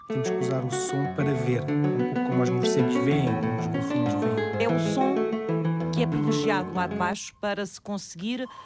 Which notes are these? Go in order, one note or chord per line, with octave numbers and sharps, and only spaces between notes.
A3
F#3
A3
C#2
F#4
F#4
F#2
A3
D2
D2
D3
F#3
B3
B3
F#3
F#3
A3
B2
C#4
E2
A2
A2
E2
C#4
D4
G#2
A3
G#4
G#2
E3
G#3
F#4
A3
A3
E3
E3
E2
E2
D3
A3
D3
F#2
F#2
G#3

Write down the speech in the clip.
Temos que usar o som para ver. É um pouco como os morcegos veem, como os golfinhos veem. É o som que é privilegiado lá de baixo para se conseguir